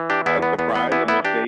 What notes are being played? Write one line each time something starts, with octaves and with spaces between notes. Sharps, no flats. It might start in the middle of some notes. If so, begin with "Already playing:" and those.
Already playing: E3
D4 G4
E2 B3 E4
B3
E2 B3
B3
E3 B3 E4
B3 E4
D4 G4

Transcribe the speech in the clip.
a surprise, and we'll see.